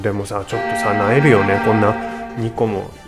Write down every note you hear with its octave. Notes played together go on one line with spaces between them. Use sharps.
A#3 G4